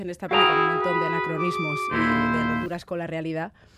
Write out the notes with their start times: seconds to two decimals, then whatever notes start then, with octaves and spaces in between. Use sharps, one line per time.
0.31 E4 F#4 G#4 F5 G5 A#5 D#6
0.81 B4
1.38 D6
1.91 D#2 A#2 E4 C5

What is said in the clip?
en esta peli con un montón de anacronismos y de roturas con la realidad,